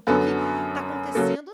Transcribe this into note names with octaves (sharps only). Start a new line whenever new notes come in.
F#2 D3 F#3 B3 A4
C#3 F#3 A#3 A4